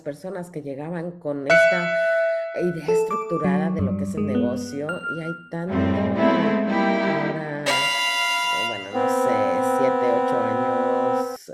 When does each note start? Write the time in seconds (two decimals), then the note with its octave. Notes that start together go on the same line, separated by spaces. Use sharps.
1.50 E5 F#6 C#7
2.88 A4
3.11 D6
3.45 F#3
3.79 G2
4.17 G#3
4.35 B3
4.89 F6
5.68 F#2 A2 G3 C4
6.17 G#3 A3 B3 C4 E4
6.63 G3 A#3 D#4 E4 G4
7.66 F5 B5
8.93 B3 C4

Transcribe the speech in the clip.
personas que llegaban con esta idea estructurada de lo que es el negocio y hay tanto Ahora, eh, bueno, no sé, siete, ocho años